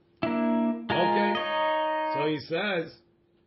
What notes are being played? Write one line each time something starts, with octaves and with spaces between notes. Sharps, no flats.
A#3 D4 E4
G#3 F4 A#4 G#5
D#4 C#5 D#5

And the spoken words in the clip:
Okay, so he says,